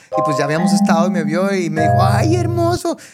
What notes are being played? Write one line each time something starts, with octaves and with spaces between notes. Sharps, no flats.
C5 D#5 G5 C6
F3 G3 G#3
G2 B2 D#5 F5 G#6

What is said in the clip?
y pues ya habíamos estado y me vio y me dijo, ay, hermoso,